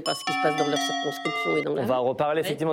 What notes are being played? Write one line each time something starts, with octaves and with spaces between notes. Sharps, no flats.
C#6
C#4
F#5
F5
A4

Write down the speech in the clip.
par ce qui se passe dans leur circonscription et dans la On va reparler effectivement